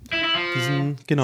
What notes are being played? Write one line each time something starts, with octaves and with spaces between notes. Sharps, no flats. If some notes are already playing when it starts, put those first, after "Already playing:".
E4
E4
F3